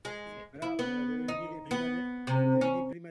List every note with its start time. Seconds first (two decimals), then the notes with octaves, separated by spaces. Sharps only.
0.05 G#3
0.62 E4
0.79 B3
1.28 D#4
1.71 B3
2.27 C3
2.61 C#4